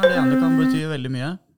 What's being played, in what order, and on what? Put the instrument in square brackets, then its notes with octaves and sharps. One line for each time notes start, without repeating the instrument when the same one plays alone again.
[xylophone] C5
[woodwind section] C4